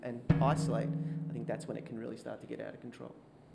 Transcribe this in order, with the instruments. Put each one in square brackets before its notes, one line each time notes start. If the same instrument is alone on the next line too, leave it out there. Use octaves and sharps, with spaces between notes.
[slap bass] D#3 F3 C#4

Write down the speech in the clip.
and isolate, I think that's when it can really start to get out of control.